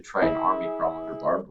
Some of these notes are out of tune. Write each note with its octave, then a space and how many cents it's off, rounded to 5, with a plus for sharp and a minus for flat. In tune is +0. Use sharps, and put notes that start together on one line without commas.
E4 -30 G#4 -5